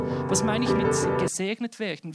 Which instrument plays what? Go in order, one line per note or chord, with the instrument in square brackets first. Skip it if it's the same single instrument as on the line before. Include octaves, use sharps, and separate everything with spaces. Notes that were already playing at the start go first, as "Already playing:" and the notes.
Already playing: [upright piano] F#1 E2 B2 G3 A4
F#1
E2 B2 G3
F#1
E2 B2 G3
F#1 A4
B2 G3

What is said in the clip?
Was meine ich mit gesegnet werden?